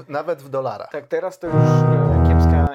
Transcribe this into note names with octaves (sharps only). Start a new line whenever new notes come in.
B2 D#3
E2